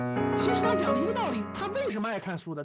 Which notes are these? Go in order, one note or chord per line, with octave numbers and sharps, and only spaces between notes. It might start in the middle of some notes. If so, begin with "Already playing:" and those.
Already playing: B2
F#2 G#4
G#4
F#2
F#5
G#3 D#5
G#3 C#5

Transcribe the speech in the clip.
其实他讲了一个道理，他为什么爱看书的？